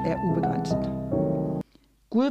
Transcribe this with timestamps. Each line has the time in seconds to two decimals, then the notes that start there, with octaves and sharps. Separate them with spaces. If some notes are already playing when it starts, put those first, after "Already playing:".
Already playing: C2 A5
0.15 A5
0.29 C3 E3 G#3
0.43 F#5
0.70 C2 D#5
1.11 C3 D#3 F#3 A3 C#5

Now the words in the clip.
er ubegrænset. Gud